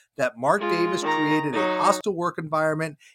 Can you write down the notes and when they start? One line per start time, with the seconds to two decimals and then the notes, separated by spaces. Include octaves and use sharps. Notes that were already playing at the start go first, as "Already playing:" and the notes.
0.58 G#3 F4
1.02 D#3 A#5
1.53 F#3 D#4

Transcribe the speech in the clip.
that Mark Davis created a hostile work environment